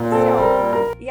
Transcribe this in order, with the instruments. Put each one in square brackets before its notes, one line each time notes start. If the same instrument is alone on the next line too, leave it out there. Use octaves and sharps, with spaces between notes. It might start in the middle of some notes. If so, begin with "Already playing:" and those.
Already playing: [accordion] A#2
[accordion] C4 [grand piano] A4
[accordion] G3
[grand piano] A#4
[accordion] A#2
[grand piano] A#4